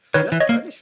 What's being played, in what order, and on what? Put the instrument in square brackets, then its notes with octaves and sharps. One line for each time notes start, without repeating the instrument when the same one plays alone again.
[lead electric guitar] D#3 [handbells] B4 C#5
[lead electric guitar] E3
[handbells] C#5 D#5
[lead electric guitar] A#3